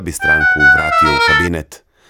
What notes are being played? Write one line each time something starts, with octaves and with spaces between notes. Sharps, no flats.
G5
F#5
F#5
F5
E5
A#4
A#4
A4